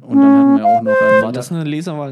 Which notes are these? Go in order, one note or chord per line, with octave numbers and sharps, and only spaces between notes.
C#4
F5
C5